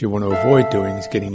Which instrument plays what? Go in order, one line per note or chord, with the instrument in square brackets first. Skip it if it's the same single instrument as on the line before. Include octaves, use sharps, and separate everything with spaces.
[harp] A4 E5 F5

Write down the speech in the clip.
you want to avoid doing is getting